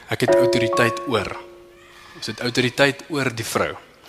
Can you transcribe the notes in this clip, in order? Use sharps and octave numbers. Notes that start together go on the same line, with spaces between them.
F4 C#5 E5
C#6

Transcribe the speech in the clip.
ek het autoriteit oor. Ons het autoriteit oor die vrou.